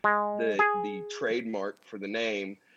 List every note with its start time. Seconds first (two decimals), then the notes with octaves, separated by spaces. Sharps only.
0.04 G#3
0.59 G#4